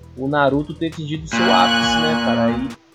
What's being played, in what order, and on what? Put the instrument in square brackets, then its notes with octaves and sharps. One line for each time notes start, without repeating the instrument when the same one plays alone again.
[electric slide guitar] A#2 [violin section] G#5 C#6 F#6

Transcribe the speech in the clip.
O Naruto ter atingido o seu ápice, né, cara? Aí,